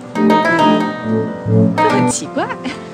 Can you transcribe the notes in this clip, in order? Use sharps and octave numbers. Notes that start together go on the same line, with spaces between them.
F3 A3 D4 D#4 G4
D#4
E4
F3 A3 D4 D#4 G4
D#4
A2 F3 A3 C#4
A2 F3 A3 C#4
D#4
B2 G3 B3 D4